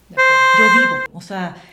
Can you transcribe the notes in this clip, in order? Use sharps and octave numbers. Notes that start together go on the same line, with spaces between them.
C5